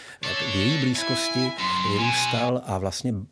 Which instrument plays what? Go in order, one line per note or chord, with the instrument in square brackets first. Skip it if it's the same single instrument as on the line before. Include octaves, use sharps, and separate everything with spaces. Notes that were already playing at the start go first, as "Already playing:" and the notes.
[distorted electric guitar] A4 D5 [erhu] C#5
[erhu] E4 [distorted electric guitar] G#5
[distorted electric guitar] F#2 [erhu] C6
[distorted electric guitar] B2 [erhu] G#5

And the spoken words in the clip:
jak v její blízkosti vyrůstal a vlastně